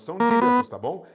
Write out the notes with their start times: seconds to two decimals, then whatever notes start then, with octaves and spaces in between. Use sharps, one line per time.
0.20 A#3
0.31 A#3
0.42 B3